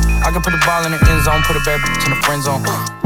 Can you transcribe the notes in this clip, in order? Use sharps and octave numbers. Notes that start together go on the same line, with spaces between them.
D#7
F6 G#6 A6 D7 D#7
E6 G#6 E7
C#6 E6 A#6 D7 F#7
C7
C7 E7